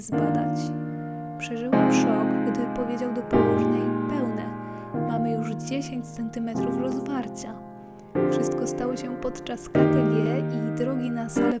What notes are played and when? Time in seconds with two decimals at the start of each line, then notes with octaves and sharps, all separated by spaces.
0.12 D#3 A#3 D4 F4
1.72 C3 F3 G#3 C4 D#4
3.33 A#2 G#3 D#4 G4
4.94 D#3 A#3 F4
6.54 C3 F3 G#3 C4 G4
8.15 D3 F3 C4 G4
9.75 D#3 A#3 D#4 G4
11.36 G3 A#3 D4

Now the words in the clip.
zbadać. Przeżyłam szok, gdy powiedział do położnej pełne. Mamy już 10 cm rozwarcia. Wszystko stało się podczas KTG i drogi na salę